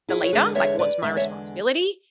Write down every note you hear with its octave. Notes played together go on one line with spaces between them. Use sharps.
E4 G#4
C#5
E2 D3 G#3 G#4 B4
C#5 E5
B4 D5
E2 D3 G#3 E5
C#5 E5